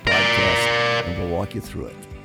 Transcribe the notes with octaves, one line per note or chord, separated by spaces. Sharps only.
A#4 D5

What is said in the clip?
podcast and we'll walk you through it.